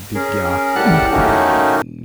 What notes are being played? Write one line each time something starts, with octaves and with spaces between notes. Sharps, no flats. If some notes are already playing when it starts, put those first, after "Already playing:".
C#4 G#4 A#4
A2 G3 G4 F#5 A5 F#6
D#3 A3 A#3 C#4 D#4 F#4